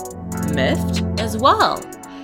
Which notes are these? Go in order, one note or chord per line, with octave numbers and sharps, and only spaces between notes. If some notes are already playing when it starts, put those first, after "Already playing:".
F2 A2 F3 A3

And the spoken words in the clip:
miffed as well.